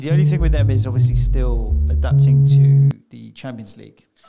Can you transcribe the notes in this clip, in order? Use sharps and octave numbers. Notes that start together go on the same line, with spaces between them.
D3
A1
G#2
B2
F#1
D2
C#3
C#3